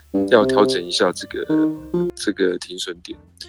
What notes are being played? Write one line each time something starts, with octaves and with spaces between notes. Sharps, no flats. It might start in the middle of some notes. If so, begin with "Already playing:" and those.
G2
C3
D#3
F3